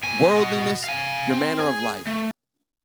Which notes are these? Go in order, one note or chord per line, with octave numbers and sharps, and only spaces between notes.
B2 G#5
F#4 D#5
F5 G#5
C4
G#4 G#5
A3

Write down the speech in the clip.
worldliness, your manner of life.